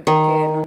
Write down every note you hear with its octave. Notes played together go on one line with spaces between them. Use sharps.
D#3